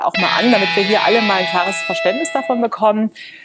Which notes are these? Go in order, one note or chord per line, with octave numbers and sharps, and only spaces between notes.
E5 G#5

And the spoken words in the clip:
auch mal an, damit wir hier alle mal ein klares Verständnis davon bekommen.